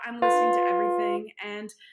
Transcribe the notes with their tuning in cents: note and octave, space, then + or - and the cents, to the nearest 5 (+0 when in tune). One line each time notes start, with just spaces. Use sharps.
F4 +20 B4 +10